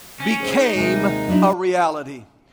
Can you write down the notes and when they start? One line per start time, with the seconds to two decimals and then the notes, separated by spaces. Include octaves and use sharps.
0.20 C#4
0.40 G#4 C5
0.57 D#4
0.75 D#2 C3 G#3
1.28 F#3 D4 E4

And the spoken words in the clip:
became a reality.